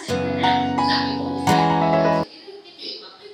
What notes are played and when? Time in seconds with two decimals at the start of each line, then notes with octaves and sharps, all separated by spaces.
0.08 F#2 C#3 E3 B3
0.43 F#5 A#5
0.78 G#5 B5
1.47 E3 G#3 C#4 F#4 F#5 A#5
1.58 G#5 B5
1.70 F#5 A#5
1.81 E5 G#5
1.93 C#5 E5
2.05 B4 D#5